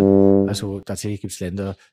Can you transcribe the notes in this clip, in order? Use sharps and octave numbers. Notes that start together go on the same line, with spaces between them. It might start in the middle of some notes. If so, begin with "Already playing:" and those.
Already playing: G2